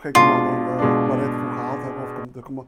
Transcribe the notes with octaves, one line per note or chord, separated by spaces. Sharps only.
B2 G#3 D4 F4
B2 G#3 D4